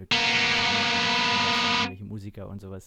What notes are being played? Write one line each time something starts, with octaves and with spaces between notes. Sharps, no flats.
A#3 B3